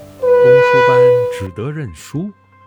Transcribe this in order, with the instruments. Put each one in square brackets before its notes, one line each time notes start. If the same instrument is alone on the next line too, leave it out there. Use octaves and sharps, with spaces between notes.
[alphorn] B4